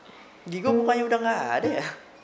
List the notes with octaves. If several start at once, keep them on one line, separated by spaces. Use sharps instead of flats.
A#3
D#4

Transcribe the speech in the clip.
Gigo bukannya udah nggak ada ya?